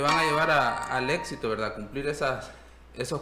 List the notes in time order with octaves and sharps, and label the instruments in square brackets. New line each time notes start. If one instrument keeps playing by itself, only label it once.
[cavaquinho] D5 C#6 [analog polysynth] A#5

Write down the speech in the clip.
van a llevar a- al éxito, ¿verdad? Cumplir esos